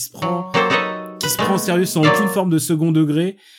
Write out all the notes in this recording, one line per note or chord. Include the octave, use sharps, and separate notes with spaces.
F#3
F#3 A#3 G4 A4 C5
D#4 A4 B4 C#5 D#5 E5
B4
G#3 A3 B3
F#3 A#3 F4 D5 E5 F5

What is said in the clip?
se prend, qui se prend en sérieux sans aucune forme de second degré.